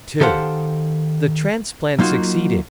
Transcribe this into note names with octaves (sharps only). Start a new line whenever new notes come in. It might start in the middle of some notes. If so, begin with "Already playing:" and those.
D#3 G4 A4 C5 F5 F#5
F#3 A#3 D#4 F4 F#4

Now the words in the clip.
too. The transplant succeeded,